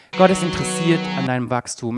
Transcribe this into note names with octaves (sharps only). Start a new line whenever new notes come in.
F#3 B4
D#3
F#4
B3
B4
D#3
G#4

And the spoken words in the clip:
Gott ist interessiert an deinem Wachstum.